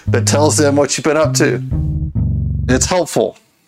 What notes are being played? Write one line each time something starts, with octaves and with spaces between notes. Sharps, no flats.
G#2
C3
E1 C#2 B2 D#3
C#2 F#2 A#2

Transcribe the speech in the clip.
That tells them what you've been up to. It's helpful.